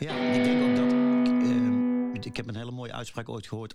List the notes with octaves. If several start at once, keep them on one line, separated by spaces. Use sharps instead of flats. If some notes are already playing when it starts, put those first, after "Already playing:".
B3 G4